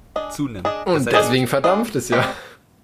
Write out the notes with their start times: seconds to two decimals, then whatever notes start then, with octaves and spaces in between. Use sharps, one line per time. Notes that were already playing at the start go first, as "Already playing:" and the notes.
0.16 D4 G#4 D#5
0.65 D4 G#4 D#5
1.14 D4 G#4 D#5
1.64 D4 G#4 D#5
2.12 G#3 C4 G4 D5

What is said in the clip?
zunimmt. Und Das heißt, deswegen verdampft es ja.